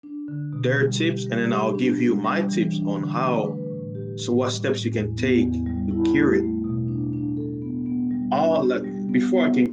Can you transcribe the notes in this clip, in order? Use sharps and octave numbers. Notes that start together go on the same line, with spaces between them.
D4
D3
B2
G3
G4
G3
G4
D4
G3
G3
E3
D4
D3
A3
B4
A2
G4
A2
G3
A2
E2
B3
E2
G3
E4
A3
A3
B2
D4
D4
A4
B3
B3
G3
D4
G4
G3
B3
B3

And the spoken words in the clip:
their tips, and then I'll give you my tips on how, so what steps you can take to cure it. All like before I can